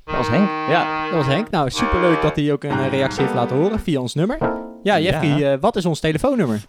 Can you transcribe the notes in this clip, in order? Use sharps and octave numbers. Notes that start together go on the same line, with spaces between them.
D#3
D#2
B1 G#2 G3 G5 A#5 F#6
G3 A#3 B3 G4 A4
A#3 C4 D#4 E4 A4 A#4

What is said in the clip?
Dat was Henk. Ja. Dat was Henk. Nou, superleuk dat hij ook een eh, reactie heeft laten horen via ons nummer. Ja. Jeffrey, eh, wat is ons telefoonnummer?